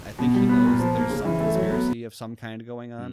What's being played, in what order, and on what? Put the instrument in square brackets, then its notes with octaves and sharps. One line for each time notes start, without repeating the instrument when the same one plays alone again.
[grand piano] B2
G3
B3
A#2
F3
A#3
C#3
E3
A3
F#3
B3